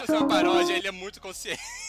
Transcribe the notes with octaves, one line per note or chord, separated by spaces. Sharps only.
D#4
C#4
D#4
F4
F4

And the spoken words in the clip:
não ser uma paródia, ele é muito consciente.